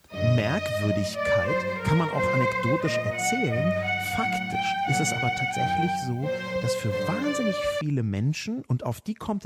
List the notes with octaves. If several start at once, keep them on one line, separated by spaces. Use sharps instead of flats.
F#2 D3 F#3 D#5
A2 F#3
D5
G2 F#3 C5
A#4
A#2 F#3 C5
A#2 F#3 D#5
F#5
G2 F#3 D#5
F#5
A2 F#3
G5
A#2 F#3 F#5
F#2 D#3 F#3 G5
A#2 F#3 C5
G2 D3 F#3 C5
D5